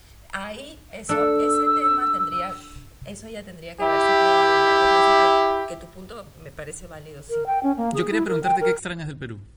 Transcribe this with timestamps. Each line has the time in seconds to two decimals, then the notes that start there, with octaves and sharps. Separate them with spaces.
1.09 D4 A4 E6
3.81 E4 G4
7.30 A#4
7.46 G5
7.63 C#4
7.77 A#3
7.94 G#4
8.10 E4
8.28 A#4
8.44 G5
8.61 A#4